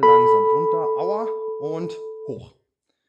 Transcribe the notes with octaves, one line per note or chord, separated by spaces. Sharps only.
A4 B5